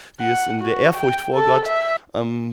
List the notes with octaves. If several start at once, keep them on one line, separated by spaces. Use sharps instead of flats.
F#5
F#4
G5
A4
E5